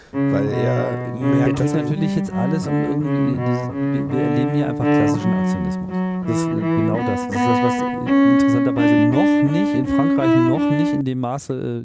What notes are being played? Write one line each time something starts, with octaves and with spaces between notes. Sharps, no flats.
C#3
B2
C#3
D3
G3
F#3
D3
C#3
B2
C#3
D3
D3
F#3
F#3
E3
E3
B3
B3
C#4
D4
D4
D4
C#4
E4
D4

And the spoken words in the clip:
weil er merkt, Er tut natürlich jetzt alles, um irgendwie, wir erleben hier einfach klassischen Aktionismus. Das ist äh, genau das. Das ist das, was äh, interessanterweise noch nicht in Frankreich noch nicht in dem Maße